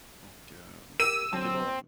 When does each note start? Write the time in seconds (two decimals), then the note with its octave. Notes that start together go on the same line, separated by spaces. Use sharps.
1.00 G4 A#4 E6 D#7
1.33 D3 F#3 C4 A5